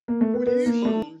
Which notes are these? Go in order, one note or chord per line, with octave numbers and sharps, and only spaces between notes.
A#3
A3
B3
B3
A#3
A3